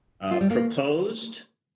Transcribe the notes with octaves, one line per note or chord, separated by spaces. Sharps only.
F4
G3
A#3